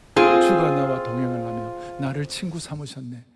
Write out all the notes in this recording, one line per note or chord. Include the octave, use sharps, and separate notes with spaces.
C4 F4 G#4